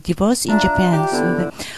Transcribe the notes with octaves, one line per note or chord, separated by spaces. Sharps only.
D4 F4 E5 A#5
G4
D3 B3 E4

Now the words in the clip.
divorce in Japan. So the